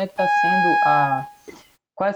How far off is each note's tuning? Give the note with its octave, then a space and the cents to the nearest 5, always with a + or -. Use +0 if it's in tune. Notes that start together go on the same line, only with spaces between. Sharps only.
G#5 -10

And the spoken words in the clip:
é que está sendo a... Quais